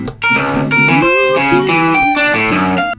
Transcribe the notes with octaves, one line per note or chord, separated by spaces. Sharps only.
A#4
C#2
A#4
E3
C5
C#3
E3
G5
D4
A2
F#2
F5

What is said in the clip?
no quiero verte